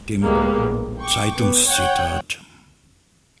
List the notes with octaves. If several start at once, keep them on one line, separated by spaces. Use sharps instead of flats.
C#2 A2 G3 G#3 A#3 B3
A#1
G5 C#6 D6
B3
C#5 F#5 G5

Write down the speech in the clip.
dem Zeitungszitat.